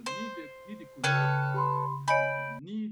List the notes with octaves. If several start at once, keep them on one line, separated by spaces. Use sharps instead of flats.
C5
C#3 A4 B4 C#5 G5 F6
G4 B5 C6
C#5 D#5 G#5 B5 G6 D7